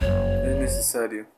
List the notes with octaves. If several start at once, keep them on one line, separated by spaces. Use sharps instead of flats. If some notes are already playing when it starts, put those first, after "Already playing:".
F#1 F2 C#5